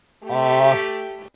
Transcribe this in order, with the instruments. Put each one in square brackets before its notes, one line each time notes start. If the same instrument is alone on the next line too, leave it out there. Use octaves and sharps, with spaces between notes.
[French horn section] A3 G4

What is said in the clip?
a,